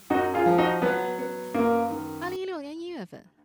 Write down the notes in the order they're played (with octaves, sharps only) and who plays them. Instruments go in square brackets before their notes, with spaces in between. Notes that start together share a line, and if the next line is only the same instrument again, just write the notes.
[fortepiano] F#2 [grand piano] D#4 F#4
[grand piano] F4 G#4
[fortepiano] F3
[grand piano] D#4 F#4
[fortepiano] F#3 [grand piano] B3
[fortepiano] B3
[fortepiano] F#2 [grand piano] A#3
[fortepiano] D#3